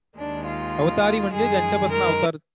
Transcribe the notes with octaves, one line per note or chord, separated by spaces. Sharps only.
D#2 D#3 G#3 D4
F4
F#2 D#3 G#3 G#4
A#4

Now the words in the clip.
अवतारी म्हणजे ज्यांच्यापासून अवतार